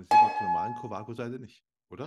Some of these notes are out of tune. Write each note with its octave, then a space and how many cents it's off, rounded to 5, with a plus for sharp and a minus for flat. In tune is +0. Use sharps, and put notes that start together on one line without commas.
G#5 +40